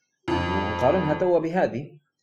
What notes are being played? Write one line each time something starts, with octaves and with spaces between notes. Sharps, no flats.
F2